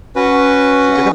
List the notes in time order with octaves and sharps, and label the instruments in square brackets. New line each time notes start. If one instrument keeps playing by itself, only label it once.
[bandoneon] C#4 F#4 B4